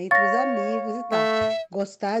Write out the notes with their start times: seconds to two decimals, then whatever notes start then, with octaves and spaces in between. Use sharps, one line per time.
0.11 C#5 F5 C#6 A6 A#6
1.12 A3 E5